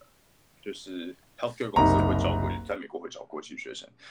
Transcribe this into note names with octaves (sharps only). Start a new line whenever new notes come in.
F#1 C2 D#4 A#5